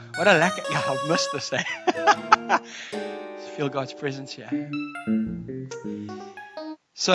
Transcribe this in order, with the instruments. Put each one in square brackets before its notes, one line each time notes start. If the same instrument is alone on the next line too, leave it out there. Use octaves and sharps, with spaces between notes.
[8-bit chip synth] F#5
D#5
C#5
[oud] E4
E4 B4 E5
D#3 A#3 F4
[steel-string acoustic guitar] G#3 D4 D#4 F#4 G4 A4
[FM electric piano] D3
E6
F5
A2
A#1
C3
A#4
G#2
F#4
G4
G#5
D#4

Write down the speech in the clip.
what a lack! Of, yeah, I've missed this. Eh? feel God's presence here. So,